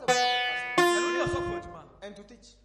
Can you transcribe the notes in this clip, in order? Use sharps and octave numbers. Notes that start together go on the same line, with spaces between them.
B3
F4